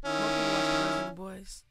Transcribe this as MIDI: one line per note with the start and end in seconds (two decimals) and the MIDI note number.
0.05 1.08 51
0.05 1.08 61
0.05 1.08 64